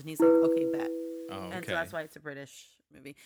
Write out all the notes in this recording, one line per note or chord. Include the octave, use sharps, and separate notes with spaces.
E4 B4